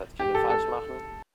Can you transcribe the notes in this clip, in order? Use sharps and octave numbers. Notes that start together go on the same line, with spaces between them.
G4
A4
A4